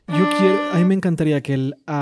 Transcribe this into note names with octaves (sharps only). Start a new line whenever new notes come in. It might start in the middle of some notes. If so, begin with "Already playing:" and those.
D4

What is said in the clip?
Yo quiero, a mí me encantaría que el,